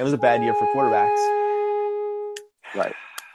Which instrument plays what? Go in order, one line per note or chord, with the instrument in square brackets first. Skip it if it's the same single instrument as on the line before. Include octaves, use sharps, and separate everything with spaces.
[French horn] G#4 [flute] G#5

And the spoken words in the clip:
It was a bad year for quarterbacks. Right.